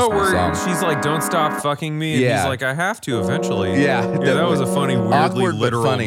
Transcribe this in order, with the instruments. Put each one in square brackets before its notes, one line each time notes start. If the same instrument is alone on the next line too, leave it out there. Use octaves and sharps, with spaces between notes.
[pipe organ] G3 G#3 B3 C#4 D#4 G#4
[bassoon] A#2 [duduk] F#3